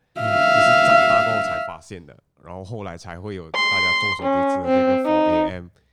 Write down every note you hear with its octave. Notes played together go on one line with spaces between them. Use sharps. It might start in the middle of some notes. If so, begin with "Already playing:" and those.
E5 F5
C6
C#4
C4
D#4